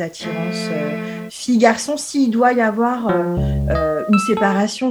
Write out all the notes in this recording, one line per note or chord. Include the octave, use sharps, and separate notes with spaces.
F3 A3
F3
C#2
D#5
E6
A4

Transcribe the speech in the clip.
attirances filles-garçons S'il doit y avoir une séparation,